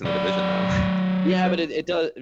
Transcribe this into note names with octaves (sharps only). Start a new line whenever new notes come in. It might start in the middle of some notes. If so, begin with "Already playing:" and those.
F#3 D5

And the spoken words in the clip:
in the division though. Yeah, but it, it does.